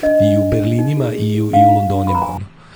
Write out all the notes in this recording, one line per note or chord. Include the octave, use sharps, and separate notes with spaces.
D4 D#5
D4
D4
D4
D#4
G#4
G#4
G#4
D4 F5
F4
D4
B4 B5
A#5
G#5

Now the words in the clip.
i u Berlinima i u, i u Londonima. Ono.